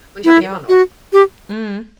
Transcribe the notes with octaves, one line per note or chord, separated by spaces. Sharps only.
E4
F#4
G4